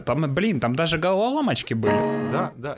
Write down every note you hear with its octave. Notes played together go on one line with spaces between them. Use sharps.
C#3 A#3 D#4 G#4 D#5 A#5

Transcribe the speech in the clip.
Там, блин, там даже головоломочки были. Да, да.